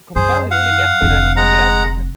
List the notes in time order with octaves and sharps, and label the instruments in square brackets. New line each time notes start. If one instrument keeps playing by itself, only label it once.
[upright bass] F#2 [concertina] G#4 C5
[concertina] F5 F#5
[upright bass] F1 D3
[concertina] G#3 F#5 A#5